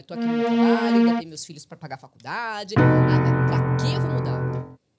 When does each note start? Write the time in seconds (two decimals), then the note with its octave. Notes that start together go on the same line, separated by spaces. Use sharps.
0.12 A#3
2.76 F1 B2 D#4 B4